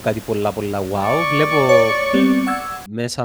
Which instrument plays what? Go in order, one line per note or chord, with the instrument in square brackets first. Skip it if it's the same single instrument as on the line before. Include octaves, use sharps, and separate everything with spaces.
[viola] D5 C#6
[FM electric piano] C#5
G3 B3 C4
F#5 E6 G#6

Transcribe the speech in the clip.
κάτι πολλά πολλά wow. Βλέπω μέσα